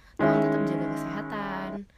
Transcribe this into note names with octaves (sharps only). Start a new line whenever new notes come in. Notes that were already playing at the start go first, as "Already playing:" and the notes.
D#3 G#3 C#4 E4